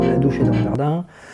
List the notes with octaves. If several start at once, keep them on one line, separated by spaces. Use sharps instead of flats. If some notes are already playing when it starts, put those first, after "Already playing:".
Already playing: C2 C3 F3 A#3 F4
A#1 A#2 G3 D#4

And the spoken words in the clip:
La douche est dans le jardin.